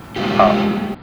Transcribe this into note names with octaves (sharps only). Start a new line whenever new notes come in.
G3 G#3 A#3 F4 G4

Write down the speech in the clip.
Uh,